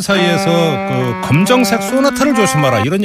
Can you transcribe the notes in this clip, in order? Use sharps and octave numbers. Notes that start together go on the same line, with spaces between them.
G3
F#3
G3
B3
C4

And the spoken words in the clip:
사이에서 그 검정색 소나타를 조심하라 이런